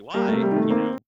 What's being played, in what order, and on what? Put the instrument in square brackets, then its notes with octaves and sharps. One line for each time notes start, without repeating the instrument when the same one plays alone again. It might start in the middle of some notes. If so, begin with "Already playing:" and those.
[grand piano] G3 [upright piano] A#3
[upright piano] C3 [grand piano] A3
[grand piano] G3
[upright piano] D#3 [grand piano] A3
[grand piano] A3
[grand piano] A#3 [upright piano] C4